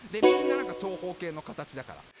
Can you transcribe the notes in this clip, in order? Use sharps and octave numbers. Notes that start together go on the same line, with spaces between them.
D#4 F#4 B4 C#5 C#7